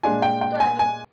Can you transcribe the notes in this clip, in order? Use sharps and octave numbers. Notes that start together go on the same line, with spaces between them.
A#2 G#3 D4 F4 G#5
G5
G5
G#5
G#5